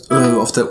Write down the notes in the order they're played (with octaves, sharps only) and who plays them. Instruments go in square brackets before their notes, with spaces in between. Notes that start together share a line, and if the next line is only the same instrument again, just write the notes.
[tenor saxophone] E4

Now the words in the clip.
äh, auf der